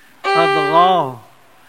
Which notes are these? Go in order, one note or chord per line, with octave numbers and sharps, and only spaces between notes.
G4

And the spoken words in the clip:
of the law.